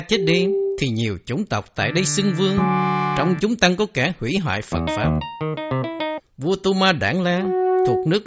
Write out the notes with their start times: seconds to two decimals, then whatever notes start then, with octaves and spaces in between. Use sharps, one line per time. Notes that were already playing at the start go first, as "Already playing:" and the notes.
0.14 G4
1.81 D3
2.58 F#3 F#4 G#5 C6 D6
4.72 E2
4.87 D#4
5.04 D#2
5.21 A#5
5.41 D#3
5.57 D#4
5.71 C3
5.84 E4
6.00 D#4
7.39 F#4